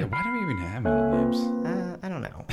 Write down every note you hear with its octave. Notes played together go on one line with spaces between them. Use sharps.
B5 F6 C7
A#3 A4 C#5 E5 G#5 F#6
A#3 C4 F4 B4